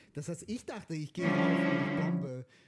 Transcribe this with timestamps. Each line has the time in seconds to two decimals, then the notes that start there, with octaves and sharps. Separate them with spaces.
1.20 D3 F3 G3 C#4 E4